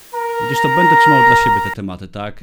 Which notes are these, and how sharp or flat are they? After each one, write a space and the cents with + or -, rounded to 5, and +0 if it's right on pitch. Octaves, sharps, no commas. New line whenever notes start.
A#4 +0 A#5 +0